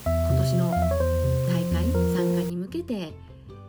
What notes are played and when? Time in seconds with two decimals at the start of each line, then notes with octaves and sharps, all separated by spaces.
0.06 E2 E5
0.30 C3
0.53 F3
0.72 F5
0.77 E2
0.82 E5
0.91 C#5
1.00 E2 C5
1.23 C3
1.48 F3
1.71 E2
1.95 F3 A#4
2.19 F3